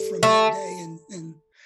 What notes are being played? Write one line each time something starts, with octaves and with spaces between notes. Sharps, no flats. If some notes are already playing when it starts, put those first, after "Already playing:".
Already playing: G3 A4
A3